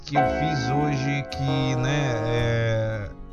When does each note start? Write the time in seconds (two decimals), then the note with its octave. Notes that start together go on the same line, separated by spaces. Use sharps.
0.15 A1 C5 E5 F#5
1.48 D#3